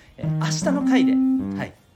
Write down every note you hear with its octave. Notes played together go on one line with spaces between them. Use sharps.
D#3
F#3 A3 A#3
C4
G2